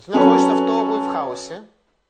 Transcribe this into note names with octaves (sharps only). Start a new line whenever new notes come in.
F#3 C#4 A4 B4 C#5